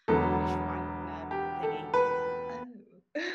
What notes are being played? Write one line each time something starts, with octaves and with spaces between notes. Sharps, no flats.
E1 E2 D3 F#3 B3 A4
G4
A4
B4